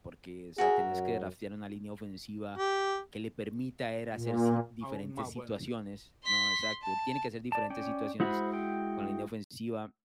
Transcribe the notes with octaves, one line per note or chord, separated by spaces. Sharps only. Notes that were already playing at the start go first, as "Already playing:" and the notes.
F#4 G#4 A#4 E5
F#2
G4
A#2
C6 B6
A5
D5 A5
C#4 D5 G5
G#3 E4 F#4 C5 F#5 B5
G5